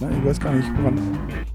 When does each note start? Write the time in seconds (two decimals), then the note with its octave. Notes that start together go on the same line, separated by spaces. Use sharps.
0.11 A#1 F#3
0.41 A1 B3 C#4
0.54 A#2
0.74 D2 G#2 G#3 D4
1.12 G1 C#2
1.28 D#2 A2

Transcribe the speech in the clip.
Ne? Ich weiß gar nicht, woran.